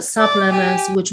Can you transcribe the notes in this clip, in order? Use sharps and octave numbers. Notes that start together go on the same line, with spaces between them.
D5
G4 G#5